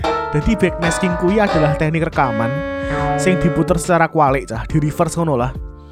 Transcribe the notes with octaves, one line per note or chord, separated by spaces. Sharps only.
A4 A#4 E5
D#4
B3 D4 B4
C#4 D4 G4 D#5
C#4
D3